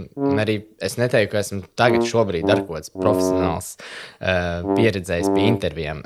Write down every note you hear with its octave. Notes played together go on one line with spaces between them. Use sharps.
C#3
A#2
G2
F#2
G2
G2